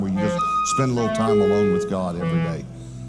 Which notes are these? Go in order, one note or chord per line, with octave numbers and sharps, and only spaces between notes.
F3
D#6
A3
G#4
E3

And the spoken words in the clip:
where you just spend a little time alone with God every day.